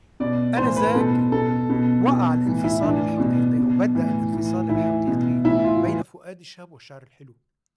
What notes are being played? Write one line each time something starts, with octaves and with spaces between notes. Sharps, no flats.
B2 D5
A2 E3 C5
B4
B2 A4
B2 A4
B2
B2
A2 E3
E4
A2 E3 D4
B2
B2
A2 E3
A2 E3
A2 E3 E4
B2
A2 E3 E4
F4
A2 E3